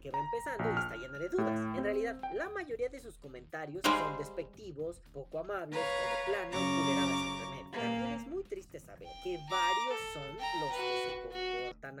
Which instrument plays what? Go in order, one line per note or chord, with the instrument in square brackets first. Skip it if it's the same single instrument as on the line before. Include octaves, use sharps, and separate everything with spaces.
[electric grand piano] A#5
A#1
F6
A2
C4
G5
[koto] G3 G#3 G#4 C5 F5 G5
[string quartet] B4 C#5 F5 A#5
F#2 C#3 A#5 C#6 D6
A#2 A#3
[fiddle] G5
A#5 D6
A4
G5 A#5
F#4 B4
F#4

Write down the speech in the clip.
que va empezando y está llena de dudas. En realidad, la mayoría de sus comentarios son despectivos, poco amables o de plano culeradas sin remedio. También es muy triste saber que varios son los que se comportan